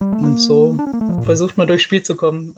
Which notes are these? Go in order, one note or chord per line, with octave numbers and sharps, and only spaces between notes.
G3
A3
A#3
D4
C#4
A#3
A3
F3
A#2
A2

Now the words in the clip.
und so versucht man durchs Spiel zu kommen.